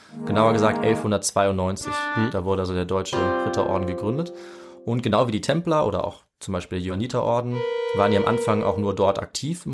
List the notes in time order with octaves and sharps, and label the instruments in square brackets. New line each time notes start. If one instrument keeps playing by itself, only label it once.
[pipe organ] D#3 G#3 A#3
[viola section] D4
[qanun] G3 C4 F4 C5
[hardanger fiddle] A#4 B4